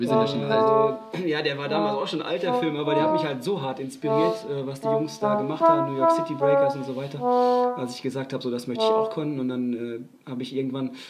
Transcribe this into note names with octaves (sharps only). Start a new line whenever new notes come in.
A3
A3
G#3
B3
D#4
A3
A3
G#3
E4
E4
C#4
B3
A3